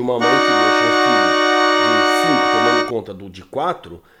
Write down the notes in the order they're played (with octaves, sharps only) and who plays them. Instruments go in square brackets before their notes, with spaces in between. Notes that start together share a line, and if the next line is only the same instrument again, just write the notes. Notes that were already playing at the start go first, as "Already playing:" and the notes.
[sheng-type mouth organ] D#4 F#4 D5 F#5 A#5 C#6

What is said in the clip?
uma mãe que deixa um filho de 5 tomando conta do de 4,